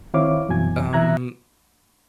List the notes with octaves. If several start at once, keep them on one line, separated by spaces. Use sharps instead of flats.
D#3 C4 E4 C#5 F5 D6
F#2 B2 E3 G#5 G#6
C3 E3 E5 A#5 F#6 G#6